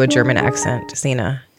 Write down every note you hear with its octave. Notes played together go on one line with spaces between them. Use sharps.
D4
G#4
A#5